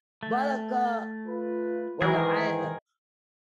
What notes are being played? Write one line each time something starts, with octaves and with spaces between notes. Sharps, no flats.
A3
F4 B4
G#2 D#3 E3 G#4 A#4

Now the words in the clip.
بركة ولا عائق؟